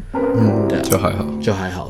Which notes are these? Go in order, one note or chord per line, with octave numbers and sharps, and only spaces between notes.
C4 C#4 A#4 B4
C4 E4 F#4 G4 D5
D2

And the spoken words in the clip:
嗯，对啊，就还好，就还好。